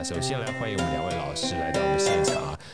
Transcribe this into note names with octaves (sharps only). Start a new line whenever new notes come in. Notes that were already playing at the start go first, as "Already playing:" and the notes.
Already playing: C4
C3
C4
E3 F5
E3
C4
G3
F2 F5
E5